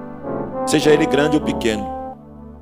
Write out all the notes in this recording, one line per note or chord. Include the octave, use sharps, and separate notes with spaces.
E2 C3 F3 A3 C#4
C4
G#2 F3 A3 B3
D#2 C#3 F#3 A3
C4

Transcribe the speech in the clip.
Seja ele grande ou pequeno.